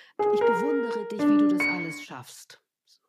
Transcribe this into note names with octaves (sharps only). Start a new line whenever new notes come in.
G#4
A#4
D4
C#7